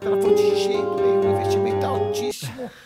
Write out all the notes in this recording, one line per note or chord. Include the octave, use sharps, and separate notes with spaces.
G3
G#4
G3
F4
G3
G2
G3
G2
G#4